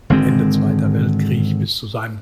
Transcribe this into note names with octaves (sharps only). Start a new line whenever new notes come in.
G#1 D3 G#3 C4